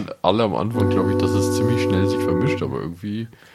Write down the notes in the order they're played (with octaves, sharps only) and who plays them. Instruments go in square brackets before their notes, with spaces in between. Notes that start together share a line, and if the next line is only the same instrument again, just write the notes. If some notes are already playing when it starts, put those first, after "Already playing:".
[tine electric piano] G2 B3 [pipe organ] D4 F#4 B4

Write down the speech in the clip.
alle am Anfang, glaube ich, dass es ziemlich schnell sich vermischt, aber irgendwie